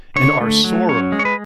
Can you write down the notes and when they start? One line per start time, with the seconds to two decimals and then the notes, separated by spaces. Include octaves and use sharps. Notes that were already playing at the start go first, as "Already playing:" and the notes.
0.16 D3 C#5
0.41 A3
0.64 F#3
0.89 C#4 C#5
1.12 G#3
1.19 C#5
1.25 B4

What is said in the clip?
and our sorrow